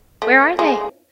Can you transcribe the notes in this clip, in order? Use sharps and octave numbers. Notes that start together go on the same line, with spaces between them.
A3
G#3